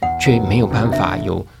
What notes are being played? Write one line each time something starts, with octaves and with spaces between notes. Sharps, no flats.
E2 F#5
C3 D#3 F#3 B3
E2
C3 D#3 F#3 B3
D3 E5